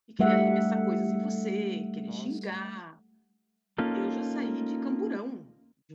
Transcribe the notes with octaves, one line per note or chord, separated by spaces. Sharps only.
G3 A3 E5 F#5
A#3 C#4 D#4 F4 A4